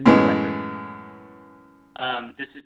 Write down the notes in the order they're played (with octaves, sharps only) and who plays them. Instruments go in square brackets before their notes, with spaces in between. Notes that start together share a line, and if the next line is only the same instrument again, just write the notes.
[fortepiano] F#2 A2 E3 G#3 B3